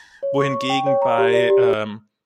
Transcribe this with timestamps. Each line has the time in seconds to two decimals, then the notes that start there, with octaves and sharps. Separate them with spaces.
0.23 C#5
0.38 C#6
0.54 C#6
0.70 G5
0.86 C#5
1.02 A#5
1.18 G4
1.33 D5
1.50 G4